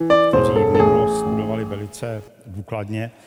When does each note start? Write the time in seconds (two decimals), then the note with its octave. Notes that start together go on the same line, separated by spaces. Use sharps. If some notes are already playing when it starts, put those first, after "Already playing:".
Already playing: E3
0.10 D5
0.33 E1 C5
0.56 A4
0.75 A4
0.79 A1 G#4
1.26 A1